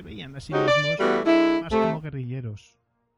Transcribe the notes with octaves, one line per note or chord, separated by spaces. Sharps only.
G#2 C#4 D#4 F#4 G4
D5
E3 G3 A3 B3 F#4
D3 G#3 E4
C3 A3